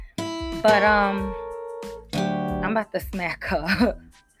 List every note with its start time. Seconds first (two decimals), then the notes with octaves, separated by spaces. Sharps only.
0.18 E4
0.68 A4 A#4 C#5
2.13 D2 F#3 G4